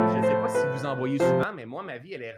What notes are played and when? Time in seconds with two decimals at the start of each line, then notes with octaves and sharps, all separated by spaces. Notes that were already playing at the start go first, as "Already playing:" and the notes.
Already playing: A2 F3 A3
0.23 C5
0.55 B4
1.20 C3 F3 C5